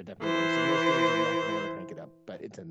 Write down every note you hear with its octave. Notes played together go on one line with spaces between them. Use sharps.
E3 C5